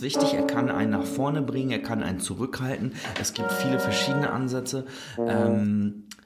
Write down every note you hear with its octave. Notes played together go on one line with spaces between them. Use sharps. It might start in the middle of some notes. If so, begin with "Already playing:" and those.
C#4 D4 A4
F#3 G3 A#4
A#2